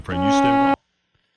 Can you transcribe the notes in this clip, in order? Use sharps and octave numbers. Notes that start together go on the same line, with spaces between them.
C#4